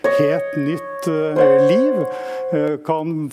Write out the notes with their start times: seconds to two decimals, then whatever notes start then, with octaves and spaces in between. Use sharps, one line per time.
0.04 C#5 D#5
1.36 C5 C#5 F#5